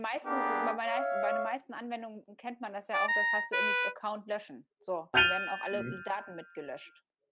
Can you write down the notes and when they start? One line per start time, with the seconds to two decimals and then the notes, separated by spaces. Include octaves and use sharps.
0.25 A#3 B3 D4 G4 G#4 A#4
0.84 C#5 E5 F5
2.93 D5
3.08 A#5
3.53 B4
5.14 F6 G6 A6 D#7 F7 G7